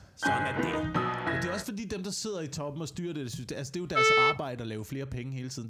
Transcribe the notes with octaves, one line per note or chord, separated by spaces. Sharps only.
F#1 G#2 G#5 F#6 G6
C#2 D#3 E3 B3
D#4
A#1 B2 F#3 D#6 E6
F#1 E4 G#6 A#6
A4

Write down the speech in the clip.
Sådan er det. Men det er også fordi dem, der sidder i toppen og styrer det, synes, altså det er jo deres arbejde at lave flere penge hele tiden.